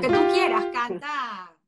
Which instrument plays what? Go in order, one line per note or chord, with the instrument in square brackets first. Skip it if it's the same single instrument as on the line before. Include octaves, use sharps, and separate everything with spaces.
[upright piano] F4 G4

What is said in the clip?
que tú quieras, canta